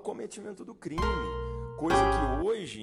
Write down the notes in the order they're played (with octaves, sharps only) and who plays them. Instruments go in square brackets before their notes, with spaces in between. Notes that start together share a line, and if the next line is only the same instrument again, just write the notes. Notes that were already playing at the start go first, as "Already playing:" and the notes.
[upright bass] B1 A3 [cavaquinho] A#4 C6
[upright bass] G#1 [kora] C#4 G4 [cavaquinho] G#4 G5 B5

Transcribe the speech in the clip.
cometimento do crime. Coisa que hoje,